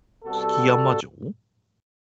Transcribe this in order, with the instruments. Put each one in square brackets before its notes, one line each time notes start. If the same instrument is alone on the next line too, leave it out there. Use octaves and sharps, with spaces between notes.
[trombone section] C3 G3 B3 F#4 A4